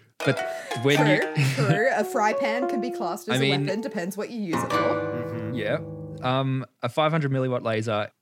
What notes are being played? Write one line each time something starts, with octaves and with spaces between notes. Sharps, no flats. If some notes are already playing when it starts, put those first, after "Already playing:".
E3 D#5 F5
F#4 E5
F4 G#5
D#4 G4 A4
D#3
F5
F#4
C#5
F4
G4
A4
F2 A#2 C#3
D#2 G#2 E3 D5 F#6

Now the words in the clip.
but when true. you true. A fry pan can be classed as I a mean- weapon. Depends what you use it for. Mm-hmm. Yeah. Um, a 500 milliwatt laser.